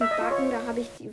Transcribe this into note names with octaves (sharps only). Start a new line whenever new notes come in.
E5
D#5
F4
C#5